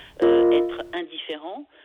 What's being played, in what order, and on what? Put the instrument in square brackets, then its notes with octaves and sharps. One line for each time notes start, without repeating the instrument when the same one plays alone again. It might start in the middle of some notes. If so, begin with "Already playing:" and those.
[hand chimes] F4 A#4 D#5